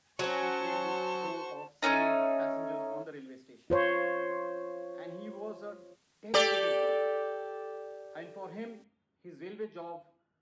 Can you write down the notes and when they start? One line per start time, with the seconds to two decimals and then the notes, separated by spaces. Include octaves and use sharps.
0.19 F#3 C#4 F#4 C5 A5 C#6
1.83 A3 B3 C#4 D#4
3.70 F4 C5 C#5
6.34 G4 A4 D5